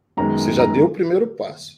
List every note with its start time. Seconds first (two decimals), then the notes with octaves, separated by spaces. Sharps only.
0.17 F#2 D#3 G#3 B3 A#5
0.59 A#5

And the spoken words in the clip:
você já deu o primeiro passo.